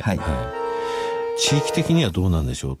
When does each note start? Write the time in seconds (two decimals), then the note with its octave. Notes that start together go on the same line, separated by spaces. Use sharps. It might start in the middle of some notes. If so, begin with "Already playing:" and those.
0.18 C4 E4 A4 C#5 B5
0.53 A#4 A#5
1.46 D4 F4 A4 B4 D#5 G5